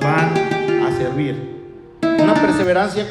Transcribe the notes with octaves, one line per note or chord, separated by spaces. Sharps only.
G#4
G4
G4
G4
F4
E4
D#4
D4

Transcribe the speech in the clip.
van a servir. Una perseverancia